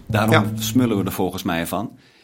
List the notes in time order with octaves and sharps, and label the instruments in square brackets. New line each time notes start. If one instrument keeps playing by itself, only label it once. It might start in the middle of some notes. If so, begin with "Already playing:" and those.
[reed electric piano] A2